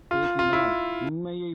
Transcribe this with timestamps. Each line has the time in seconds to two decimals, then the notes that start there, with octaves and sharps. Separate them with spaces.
0.11 F4
0.39 F4
0.53 E4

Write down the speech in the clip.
பேசினால் உண்மையை